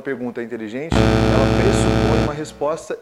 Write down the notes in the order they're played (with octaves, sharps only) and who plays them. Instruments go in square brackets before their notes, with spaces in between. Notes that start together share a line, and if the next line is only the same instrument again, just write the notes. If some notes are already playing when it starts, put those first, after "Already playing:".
[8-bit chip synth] B1 A2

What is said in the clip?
pergunta inteligente, ela pressupõe uma resposta